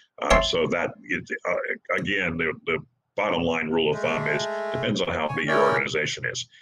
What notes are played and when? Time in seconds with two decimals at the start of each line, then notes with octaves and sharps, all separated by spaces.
0.31 C#5 E5 A5 C6
3.92 G#3 A3
5.28 C#5 G#5
5.48 C#4 E4 A#4 C#5 D5 G5